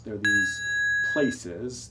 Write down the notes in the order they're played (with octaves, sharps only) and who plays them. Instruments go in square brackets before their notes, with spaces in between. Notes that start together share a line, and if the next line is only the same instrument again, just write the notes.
[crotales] G#6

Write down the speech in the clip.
They're these places.